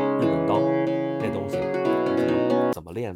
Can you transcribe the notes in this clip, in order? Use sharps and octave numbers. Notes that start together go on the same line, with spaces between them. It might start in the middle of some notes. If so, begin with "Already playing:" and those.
Already playing: C#3 G#3 B3 C#4 D#4
E3
C#3
C#3
A#3
F#3
G#4
F#4
B2 E4
C#4
B2
D#4
B3 C#4